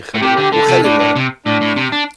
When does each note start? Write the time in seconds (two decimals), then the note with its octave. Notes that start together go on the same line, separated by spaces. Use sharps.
0.15 A2
0.22 C3 G4
0.37 D3
0.53 D3 A4
0.69 C3
0.84 A2 D4
1.00 A2
1.16 C3
1.46 A2 D4
1.61 A2
1.76 C3
1.92 D4